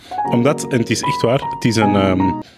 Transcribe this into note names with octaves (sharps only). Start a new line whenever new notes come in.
F#5
G#5
C#3 F#3 A#3 A#5
B5
A#5
B2 G#3 D#4 G#5
A#5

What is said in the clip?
Omdat, en het is echt waar, het is een, ehm,